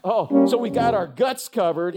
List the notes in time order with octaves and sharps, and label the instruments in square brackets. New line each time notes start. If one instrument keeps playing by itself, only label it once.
[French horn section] G3 A#3 C#4
F2 C3